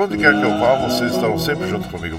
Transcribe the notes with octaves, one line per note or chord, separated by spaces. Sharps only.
G#2
G#2
B2
F#3
E3
F#3